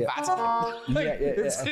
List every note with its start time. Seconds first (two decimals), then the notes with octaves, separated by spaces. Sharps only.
0.17 D4
0.27 F#4
0.37 A#3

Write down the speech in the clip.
the Vatican. Yeah, Like, yeah, it's, yeah.